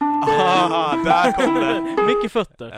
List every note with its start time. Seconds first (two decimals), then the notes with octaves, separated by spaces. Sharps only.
0.01 D4
0.27 A4
0.55 E4
0.92 E4
1.10 G5
1.46 E4
1.97 G#4